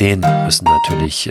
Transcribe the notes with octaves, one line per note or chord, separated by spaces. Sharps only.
D#3 G3 A#3 F5
A#5
D#3 G3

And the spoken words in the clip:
denen müssen natürlich